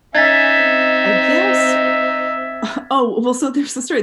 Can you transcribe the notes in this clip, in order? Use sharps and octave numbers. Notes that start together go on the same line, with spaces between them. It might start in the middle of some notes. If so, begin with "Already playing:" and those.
C#4 D#4 E5 G#5 G#6 A6 B6
C4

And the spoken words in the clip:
I guess. Oh well, so there's the story.